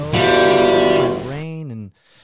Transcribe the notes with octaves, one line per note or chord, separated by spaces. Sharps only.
G1 G3 E4 F#4